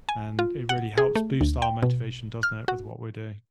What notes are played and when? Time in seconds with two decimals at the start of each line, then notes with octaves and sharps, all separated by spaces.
0.09 G#5
0.39 F4
0.69 F#5
0.98 G#4
1.15 A3
1.41 D2
1.62 G5
1.83 B2
2.43 F6
2.68 F#4